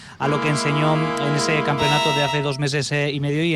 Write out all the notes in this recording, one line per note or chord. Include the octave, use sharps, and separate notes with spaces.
G#3 A#3 E4
E5 A#5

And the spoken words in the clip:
a lo que enseñó en ese campeonato de hace dos meses eh, y medio y